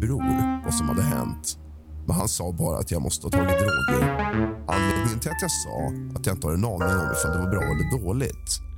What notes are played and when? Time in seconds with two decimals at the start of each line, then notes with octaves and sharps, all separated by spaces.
0.19 C4
0.62 A#3
3.33 C#4
3.49 C#5
3.68 F6
3.88 B3
4.02 C#3
4.19 G#3
4.33 A2
4.72 E3
5.31 A5
5.79 C3
6.80 A#4 B4 C#5 D#5 G5 F6
7.60 A1 D3 D#3 G#4 B6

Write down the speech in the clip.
bror vad som hade hänt men han sa bara att jag måste ha tagit droger. Anledningen till att jag sa att jag inte har en aning om ifall det var bra eller dåligt